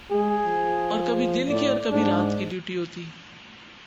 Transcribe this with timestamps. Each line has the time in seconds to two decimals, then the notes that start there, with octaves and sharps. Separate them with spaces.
0.12 G#3 G#4
0.45 F3
1.49 A2 D5
1.91 G#2 D4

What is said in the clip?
اور کبھی دن کی اور کبھی رات کی ڈیوٹی ہوتی۔